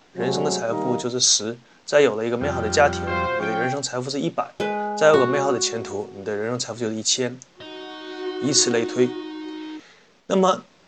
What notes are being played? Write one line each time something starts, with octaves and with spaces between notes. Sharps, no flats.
C3 F#3 G#3 A3
D#3 G3 A#3 D#4
F2 G3
F4 F#4 C5
F3 C#4 G5
G#3 B4
F#4
D#4 F#4 D#5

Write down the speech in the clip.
人生的财富就是十；再有了一个美好的家庭，你的人生财富是一百；再有个美好的前途，你的人生财富就是一千，以此类推。那么，